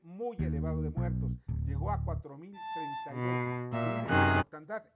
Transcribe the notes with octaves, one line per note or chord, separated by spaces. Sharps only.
D#2
B1
D1
A5
B2
A#2 E5
F#2 C3 D#3 G#4 F#6